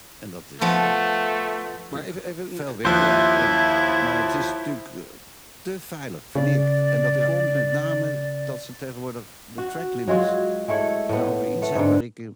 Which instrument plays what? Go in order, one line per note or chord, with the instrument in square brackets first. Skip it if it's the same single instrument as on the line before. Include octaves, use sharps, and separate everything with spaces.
[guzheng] F3 B3 [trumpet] A3
[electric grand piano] D#2 F3 F#6 [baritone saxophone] E4 [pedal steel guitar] C5 E5
[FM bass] C#3 [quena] D5
[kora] F#4
F#3 G#3 F4 F#4
G#3 A3 E4 C#5
A2 B3
A3 B3
G#2 D3